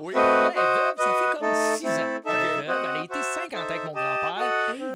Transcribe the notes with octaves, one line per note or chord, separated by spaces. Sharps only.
A3 C4 F#4 B4 D#5
F#4 C5 D#5
F#4 B4 D#5
A3 D#4 A4
A3 C4 E4 A4
D#4 A4 E5 A5
C4 F#4 C5 D#5 F#5
F#4 C5 E5 A5
D#4 A4 C5 E5
G4 D#5 A5
F#4 A4 D#5 F#5
C4